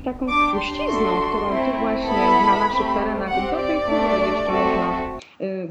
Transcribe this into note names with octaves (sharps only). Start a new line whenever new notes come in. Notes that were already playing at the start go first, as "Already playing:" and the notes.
D4 G4 D6
C6
A3 D4 F#4 A4
A3 C4 E4
B3 E4 A4 B5
A3 C4 G4
C4 G4 F#5
D5
A3 D4 G4
A3 C4 F#4 A4